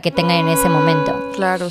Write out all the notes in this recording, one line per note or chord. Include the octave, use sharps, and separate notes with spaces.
C#4 B4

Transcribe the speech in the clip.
que tenga en ese momento. Claro,